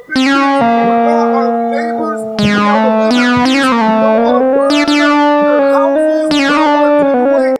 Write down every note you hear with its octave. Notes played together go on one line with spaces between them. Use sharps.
C4
C#4
A#3
A3
G#3
A3
B3
C4
C#4
C4
A#3
A3
A#3
B3
C4
C#4
D4
D4
C#4
D#4
D4
C#4
D4
D#4
D4
C#4
B3
C#4
C4